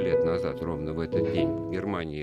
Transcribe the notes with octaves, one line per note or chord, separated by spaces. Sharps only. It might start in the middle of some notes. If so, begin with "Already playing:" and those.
Already playing: B2 B4
B4
G#2 G#3 E4 B4
E4 E5